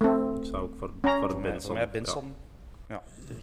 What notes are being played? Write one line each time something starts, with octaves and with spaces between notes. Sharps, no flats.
A3 C4
C#4 A#5